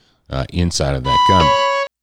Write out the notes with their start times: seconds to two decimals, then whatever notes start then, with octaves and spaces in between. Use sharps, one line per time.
1.07 B5
1.41 C#5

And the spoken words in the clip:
uh, inside of that gun.